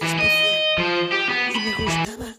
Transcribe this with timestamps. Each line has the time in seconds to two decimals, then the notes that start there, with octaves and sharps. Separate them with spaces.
0.02 E3
0.19 D#5
0.78 F3
1.12 G4
1.29 B3
1.56 B5
1.88 E3